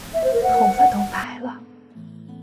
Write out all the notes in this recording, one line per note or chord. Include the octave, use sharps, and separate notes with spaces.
E5
C5
A#4
F#5